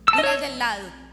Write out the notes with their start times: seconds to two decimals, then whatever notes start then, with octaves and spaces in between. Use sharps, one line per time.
0.08 E6
0.13 A5
0.18 D#5
0.24 C#5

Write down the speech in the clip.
Dile al del lado,